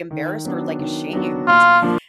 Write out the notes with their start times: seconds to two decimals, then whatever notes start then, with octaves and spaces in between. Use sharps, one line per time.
0.11 D#3
0.45 F#3 B3 D4 F#4
0.79 D#3
1.13 F#3 B3 D4 F#4
1.48 A#2 F4
1.82 F3 A#3 D4